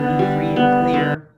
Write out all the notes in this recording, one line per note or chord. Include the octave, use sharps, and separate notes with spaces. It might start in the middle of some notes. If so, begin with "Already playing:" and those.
Already playing: D3 B3
G3
B3
D3